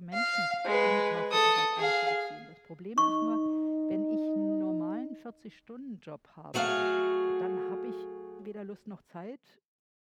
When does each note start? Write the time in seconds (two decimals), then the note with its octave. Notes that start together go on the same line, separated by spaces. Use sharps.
0.13 F5
0.65 G#3 B4
1.32 A4 D#6
1.78 G#4 F5
2.98 D#4 C#6
6.54 F#3 A3 F#4 G#4 F5